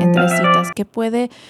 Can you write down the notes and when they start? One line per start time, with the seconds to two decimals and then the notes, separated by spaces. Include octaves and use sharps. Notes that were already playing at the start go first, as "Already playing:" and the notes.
Already playing: F3
0.17 C4 F5
0.31 E5
0.44 D5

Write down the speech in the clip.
entre citas, qué puede,